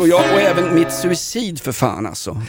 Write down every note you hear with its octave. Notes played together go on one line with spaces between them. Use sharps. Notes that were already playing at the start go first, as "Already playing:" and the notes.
C3 D#4 E4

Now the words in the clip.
Och, jag, och även mitt suicid för fan alltså.